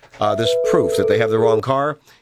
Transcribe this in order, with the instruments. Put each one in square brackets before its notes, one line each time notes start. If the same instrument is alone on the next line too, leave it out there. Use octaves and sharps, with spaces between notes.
[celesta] E5
B4
A4
A#4
A4
G#4
A4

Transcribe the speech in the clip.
uh, this proof that they have the wrong car,